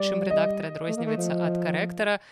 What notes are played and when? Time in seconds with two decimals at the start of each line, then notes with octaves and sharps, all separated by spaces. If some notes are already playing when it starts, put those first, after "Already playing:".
Already playing: G3 D5
0.31 G3 D#5
0.88 A3
0.96 A#3
1.05 A3
1.17 F3